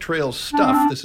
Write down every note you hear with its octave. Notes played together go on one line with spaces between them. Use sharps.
D4
C4
D4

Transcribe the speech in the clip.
Trails stuff, this